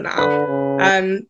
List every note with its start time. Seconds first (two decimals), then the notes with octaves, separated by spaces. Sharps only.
0.18 D3 B4
0.47 C#3